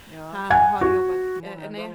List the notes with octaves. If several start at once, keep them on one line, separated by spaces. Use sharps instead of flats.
F#5 G#5 G#6
F#4